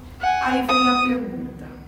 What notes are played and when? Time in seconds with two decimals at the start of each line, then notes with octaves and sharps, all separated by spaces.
0.21 F#5 G#5
0.69 D#6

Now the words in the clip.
Aí vem a pergunta: